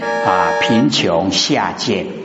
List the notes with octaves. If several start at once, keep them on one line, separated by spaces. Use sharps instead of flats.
A#4 D5 G#5